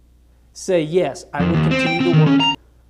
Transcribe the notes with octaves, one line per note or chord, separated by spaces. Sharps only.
F2
D#2
C4
G5
C4
D#3
C#4
A#5